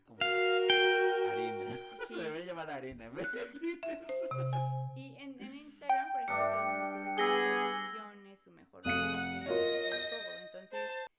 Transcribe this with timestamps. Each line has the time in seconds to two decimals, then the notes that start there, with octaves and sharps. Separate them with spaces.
0.21 F#4 A#4 F5
0.70 G5
3.24 F#6
3.83 E5
4.09 C5
4.31 C3
4.53 G#5
5.89 G5
6.28 G2 D4 E5 C#7
7.18 B3 G#4 E6 A#6 G7
8.85 F1 F5 D#6 F#6 C#7
9.17 F#5
9.46 F4 A#4 C#5 D#5 A#6
9.92 G6
10.72 C5 A5